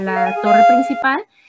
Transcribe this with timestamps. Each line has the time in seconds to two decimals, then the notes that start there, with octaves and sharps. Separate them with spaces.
0.06 A4
0.16 F5
0.26 G#5
0.36 G#4
0.46 F5